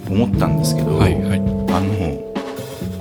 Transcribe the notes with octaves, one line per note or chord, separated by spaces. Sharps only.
G2
D#3
A#3
G2
G3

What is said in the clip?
思ったんですけど、はいはい。あの